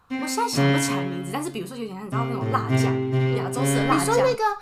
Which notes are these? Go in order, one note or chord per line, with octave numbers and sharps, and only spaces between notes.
C4
C#3
C3
A2
C3
C3
C#3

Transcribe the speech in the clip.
我现在想不起来名字，但是比如说有点像你知道那种辣酱，亚洲式的辣你说酱。那个